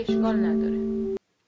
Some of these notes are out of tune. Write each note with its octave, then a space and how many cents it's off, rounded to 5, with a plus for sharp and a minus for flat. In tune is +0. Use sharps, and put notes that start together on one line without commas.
A3 +10 G4 -20